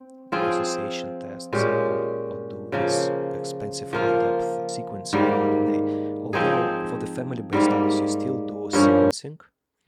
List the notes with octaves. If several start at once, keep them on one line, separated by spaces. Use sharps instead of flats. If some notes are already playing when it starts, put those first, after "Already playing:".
Already playing: C4
F3 C4 F4 G#4
A#2 G#3 C#4 G4
C#3 F3 A#3
F3 A#3 F4
G#2 D#3 G3 A#3
F3 C4 D#4 G#4
G#2 G3 A#3
G2 F3 A#3 C#4